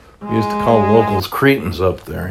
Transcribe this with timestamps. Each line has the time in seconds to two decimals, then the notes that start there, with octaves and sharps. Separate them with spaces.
0.25 G#3